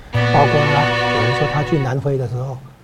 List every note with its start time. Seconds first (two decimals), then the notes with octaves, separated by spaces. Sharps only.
0.14 A#2 B3 F#4 D5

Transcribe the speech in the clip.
包括有人说他去南非的时候，